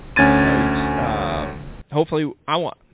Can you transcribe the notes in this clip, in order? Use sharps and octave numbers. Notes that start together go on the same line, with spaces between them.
D2 C#4 G#6 A6 D#7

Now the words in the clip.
so you just um, hopefully I want